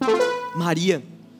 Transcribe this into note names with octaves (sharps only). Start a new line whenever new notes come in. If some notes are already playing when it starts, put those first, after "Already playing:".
C4
A3
F4
B4